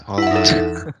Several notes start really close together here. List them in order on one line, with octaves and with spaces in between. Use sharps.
E4 F#5 E5 D#4 A4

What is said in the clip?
Vallahi ya.